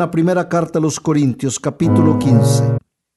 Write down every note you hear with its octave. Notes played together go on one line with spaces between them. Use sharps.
G#2 B3
A#2 C#3